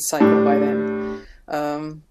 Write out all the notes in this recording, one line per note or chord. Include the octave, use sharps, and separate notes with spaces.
A2 G3 D4 A4